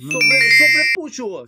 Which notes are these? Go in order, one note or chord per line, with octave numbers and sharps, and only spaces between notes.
E7
D7
C7
A#6
C7